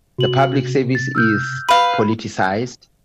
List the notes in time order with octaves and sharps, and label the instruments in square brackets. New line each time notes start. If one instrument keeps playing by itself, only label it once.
[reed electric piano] C3 [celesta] F#4 F#7
[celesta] A6
E6 F6 G6
[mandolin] B4 F5 [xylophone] B5